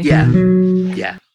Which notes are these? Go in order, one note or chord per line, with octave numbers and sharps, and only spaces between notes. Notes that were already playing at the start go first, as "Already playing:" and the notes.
D#3
B2
F#3